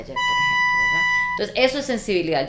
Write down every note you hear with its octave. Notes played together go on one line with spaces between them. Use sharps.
B5